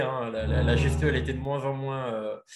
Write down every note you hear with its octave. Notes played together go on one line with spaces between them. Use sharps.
D#2 C#3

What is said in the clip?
Hein. La, la, gestion, elle était de moins en moins, euh,